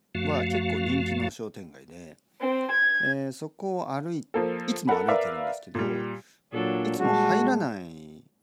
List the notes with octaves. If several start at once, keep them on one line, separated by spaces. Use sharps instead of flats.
F#2 F3 A3 F#4 F5
C4
G#6
F3 A#3 A4
A4 A#4 F#5 B5
A#4 B4 D5 E5 F5
A#2 G3
A#2 F#3 D4 A4
A#2 G3 G#3 D4 F#4